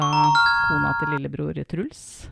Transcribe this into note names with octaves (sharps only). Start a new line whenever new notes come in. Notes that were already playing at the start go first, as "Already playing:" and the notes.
C#6
A#5
C#6
F6
G#6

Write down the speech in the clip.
da kona til lillebror Truls